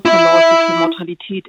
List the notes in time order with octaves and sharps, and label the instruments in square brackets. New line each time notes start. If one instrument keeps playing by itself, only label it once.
[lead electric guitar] E4 E5